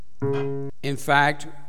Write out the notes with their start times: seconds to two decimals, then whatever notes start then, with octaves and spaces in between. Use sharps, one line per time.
0.22 C#3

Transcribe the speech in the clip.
In fact,